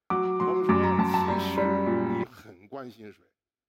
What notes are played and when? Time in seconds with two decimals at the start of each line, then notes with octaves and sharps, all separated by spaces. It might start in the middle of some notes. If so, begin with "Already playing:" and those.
0.10 F#3 D6
0.40 F#3 C6
0.69 F#2 D6
0.84 A#5
0.98 F#2 A5
1.14 A5
1.28 G3 A#5
1.58 G3
1.86 A#2